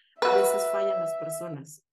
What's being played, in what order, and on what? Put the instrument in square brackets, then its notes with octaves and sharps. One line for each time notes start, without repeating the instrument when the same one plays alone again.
[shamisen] F#4 B4 [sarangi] E5